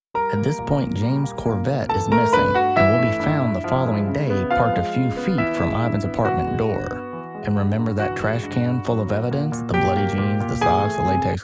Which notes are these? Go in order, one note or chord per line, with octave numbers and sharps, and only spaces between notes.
G3 A#4 A#5
A#3
A#2
A#2
G3
A#3
A#2
A#2
E3 A4 A5
A3 A#4 A#5
G2 B4 B5
G2 F#4 F#5
E3 E4 E5
A3
G2
G2
F3
G#3
C#3
B3
F3 F4 F5
G#3
C#3
B3
E3 E4 E5
G#3
G2
B3
E3 F#4 F#5
G#3
G2
B3
E3
G#3
G2
G2
E3 F#4 F#5
G#3
G2
G2
F#3
A#3
A#2
A#2
F#3 G4 G5
A#3
A#2
A#2
E3 G#4 G#5
A3
C3